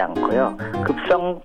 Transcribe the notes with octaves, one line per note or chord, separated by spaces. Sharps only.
B3 C#4 D#4 F4 F#4 G#4
G3 D#4
A2 A3 D#4
G2 C3 D#3 E4 F4
A#3 D4 D#4 A#4 G#5
F#4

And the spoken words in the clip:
않고요. 급성